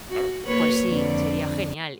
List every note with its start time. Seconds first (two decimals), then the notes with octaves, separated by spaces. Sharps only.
0.10 F#4
0.46 A#3 B4 C#5
0.86 F2 D3 D5